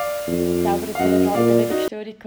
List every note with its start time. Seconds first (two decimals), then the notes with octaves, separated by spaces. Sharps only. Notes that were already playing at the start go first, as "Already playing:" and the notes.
Already playing: D5 F5
0.27 F2
0.95 F5
0.99 F#2 D#5 F#5
1.34 A#2 D5 F5
1.70 D#4 F#4